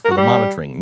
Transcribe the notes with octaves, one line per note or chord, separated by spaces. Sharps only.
A#4
F#4
G3